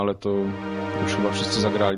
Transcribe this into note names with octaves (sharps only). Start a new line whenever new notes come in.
G2 G3 D#4 A#4